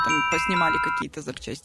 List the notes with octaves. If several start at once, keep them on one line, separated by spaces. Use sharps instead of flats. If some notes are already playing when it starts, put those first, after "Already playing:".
Already playing: B5 E6 G6
D7 F7
C7 E7
B5 F6